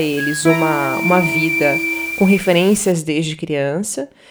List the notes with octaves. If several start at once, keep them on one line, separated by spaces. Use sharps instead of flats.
G#6
E4 A#5 D7